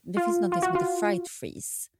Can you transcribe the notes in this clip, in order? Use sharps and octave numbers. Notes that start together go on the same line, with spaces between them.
F4
F4
F#4
F4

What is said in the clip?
Det finns något som heter fright freeze.